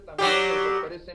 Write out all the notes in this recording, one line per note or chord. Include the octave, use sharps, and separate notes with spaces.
F#3 G3 G4